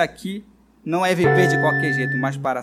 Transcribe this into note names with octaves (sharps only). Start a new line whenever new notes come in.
C#3 G4 A4 B4 F5 F#5 A6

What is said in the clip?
aqui não é viver de qualquer jeito, mas para